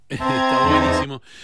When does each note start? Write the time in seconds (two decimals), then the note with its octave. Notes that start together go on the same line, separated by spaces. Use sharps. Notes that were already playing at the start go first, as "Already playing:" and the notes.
0.20 C4 C5 E5 A5 A#5 C6 G#6
0.64 E2 E3 D#4